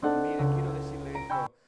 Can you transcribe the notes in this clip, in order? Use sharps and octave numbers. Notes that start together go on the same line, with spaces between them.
C4 D4 D#4 A4 F#5
C#2
E4
A#5 D7
G5 G#5 B5 C#6 E6 F6